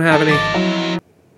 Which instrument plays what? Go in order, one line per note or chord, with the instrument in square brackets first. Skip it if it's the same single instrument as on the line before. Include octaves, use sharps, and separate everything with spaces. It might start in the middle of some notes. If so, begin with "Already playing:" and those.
[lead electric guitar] F#2 A4 [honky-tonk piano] A5
[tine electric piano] G#1 D6 A6 [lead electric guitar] F3 D#5
[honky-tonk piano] F#3 [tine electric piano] E4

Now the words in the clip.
have any